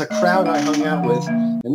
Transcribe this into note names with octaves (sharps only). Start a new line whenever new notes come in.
A3 D#5
D4
F#5
D4
F3 F5
F#5
D3 F5
A#3 E5